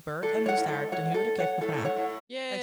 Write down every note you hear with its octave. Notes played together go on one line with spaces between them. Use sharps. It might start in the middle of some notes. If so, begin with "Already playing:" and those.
D3 A4
A2
G#2 C#5 F#5
A2
G#2 A4
C#5 F#5
A4
C#5 F#5
A2 A4
A2
G#2 C#5 F#5
A2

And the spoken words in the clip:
Bird. En dus daar ten huwelijk heeft gevraagd. Ik